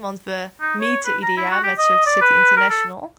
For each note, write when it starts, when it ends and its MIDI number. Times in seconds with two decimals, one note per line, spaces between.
0.61 0.75 63
0.80 0.99 73
1.05 1.17 71
1.23 1.34 82
1.37 1.47 64
1.50 1.61 66
1.64 1.72 67
1.78 2.03 75
2.06 2.17 74
2.21 2.56 71
2.57 2.68 70
2.70 2.85 69